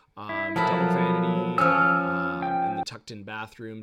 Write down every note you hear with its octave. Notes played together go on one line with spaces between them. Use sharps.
E4
F3 F#3 A4 A#4 B5
F3 C#4 E6 F6
G5